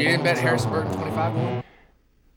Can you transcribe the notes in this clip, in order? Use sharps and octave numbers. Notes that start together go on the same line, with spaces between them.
C3
D3
C3
B2
A2
G2
F#2
G2
A2
B2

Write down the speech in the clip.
You didn't bet so- Harrison Burton 25 to one.